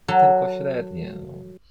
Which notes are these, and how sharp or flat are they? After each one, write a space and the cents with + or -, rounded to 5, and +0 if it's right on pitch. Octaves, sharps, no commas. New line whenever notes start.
F#3 +0 A4 +20